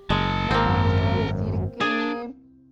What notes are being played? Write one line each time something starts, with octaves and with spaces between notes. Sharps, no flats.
F#1 G#3 A#4 A5
G#1 A#3 C4
F#2
D4 G#4